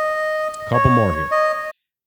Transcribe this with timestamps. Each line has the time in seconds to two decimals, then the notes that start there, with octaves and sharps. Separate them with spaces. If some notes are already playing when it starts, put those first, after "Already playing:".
Already playing: D#5
0.73 C#5
1.31 D#5